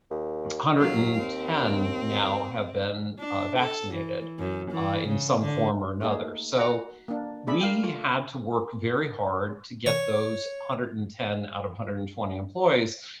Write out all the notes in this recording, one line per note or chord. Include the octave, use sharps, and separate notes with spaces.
D#2
D#2 F#3 F5
C4
D4
A4
E3
F#2
E3
C#3
D3
A3 A#3 D#4 G#4
F#4 F#5 A#5
A#3 D4
A3 D4 G#4 D5 E5 B5
A#4 F5 G5
A3 F4
C#5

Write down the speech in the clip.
110 now have been uh, vaccinated uh, in some form or another. So we had to work very hard to get those 110 out of 120 employees